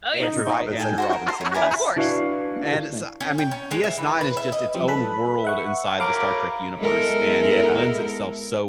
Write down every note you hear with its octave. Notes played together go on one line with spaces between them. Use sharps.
D#4
A4 G5 G#5
F#4 C5 F#5
A#4
A5 A#5 C6
C#5
E4 A#4 G#5
D4 E4 F#4 B4 C#5 F5
C#4
G5
C#4
G#3
E5
E3
B4
E5
D#5
F3 G3 C4
A4 B4 B5
E5 F#5 C#6
A#4 C#5 F5 B5 D6
G#3 B3 E4 A4 A#4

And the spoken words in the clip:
Oh, yes. Andrew by Robinson. Andrew Robinson. Yes, of course. And it's, I mean, DS9 is just its own world inside the Star Trek universe, and Yeah. it lends itself so